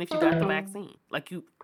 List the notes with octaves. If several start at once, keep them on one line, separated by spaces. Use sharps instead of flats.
D#4
E4
E3
G3